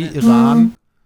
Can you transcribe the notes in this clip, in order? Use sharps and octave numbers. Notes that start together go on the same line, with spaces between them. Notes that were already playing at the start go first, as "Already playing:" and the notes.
A#3